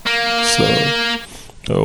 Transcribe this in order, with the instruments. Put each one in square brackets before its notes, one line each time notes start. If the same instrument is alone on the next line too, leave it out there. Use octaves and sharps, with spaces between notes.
[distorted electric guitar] A#3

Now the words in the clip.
să uh,